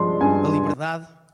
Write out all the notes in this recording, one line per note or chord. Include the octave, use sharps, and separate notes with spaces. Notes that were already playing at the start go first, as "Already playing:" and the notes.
Already playing: G2 F3 G#3 D4 C6
G2 G#5